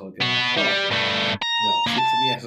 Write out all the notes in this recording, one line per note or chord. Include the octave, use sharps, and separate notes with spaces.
B3 F#4
G3
G2 A3
A#5
A#3 C#5
A5